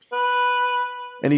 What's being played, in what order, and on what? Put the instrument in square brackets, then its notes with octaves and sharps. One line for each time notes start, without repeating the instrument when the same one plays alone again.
[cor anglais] B4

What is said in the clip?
And he